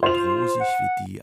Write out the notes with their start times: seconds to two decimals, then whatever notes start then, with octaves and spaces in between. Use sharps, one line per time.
0.03 F4 C5 F7
0.60 F#5